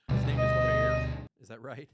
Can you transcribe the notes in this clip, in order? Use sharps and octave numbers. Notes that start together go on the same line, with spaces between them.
D2 B2 G3
D#5